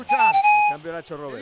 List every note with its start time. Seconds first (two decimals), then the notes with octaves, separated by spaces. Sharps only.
0.09 G#5
0.18 A5
0.33 G5
0.43 G#5